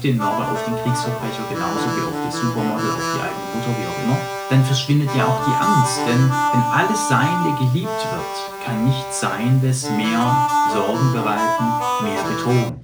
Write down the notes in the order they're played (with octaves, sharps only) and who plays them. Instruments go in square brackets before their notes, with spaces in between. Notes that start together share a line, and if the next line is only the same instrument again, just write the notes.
[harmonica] D4
E4
D4
A3
A3
D4
A3
G3
E3
D3
E3
D3
E3
D3
E3
E3
G3
G3
A3
D4
D4
G3
D3
E3
D4
D4
A3
G3
G3
D3
E3
B3
D4
D4
A3
E3
D3
E4
D4
B3
A3
G3
E3
G3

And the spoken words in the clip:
den Mörder, auf den Kriegsverbrecher, genauso wie auf das Supermodel, auf die eigene Mutter, wie auch immer, dann verschwindet ja auch die Angst. Denn wenn alles Seiende geliebt wird, kann nichts Seiendes mehr Sorgen bereiten, mehr betonen.